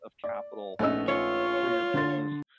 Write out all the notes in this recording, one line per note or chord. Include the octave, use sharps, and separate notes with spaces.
D5
A#1 A3 B3 C#4 D#4 E6
F4 C#5
D3 C6 A6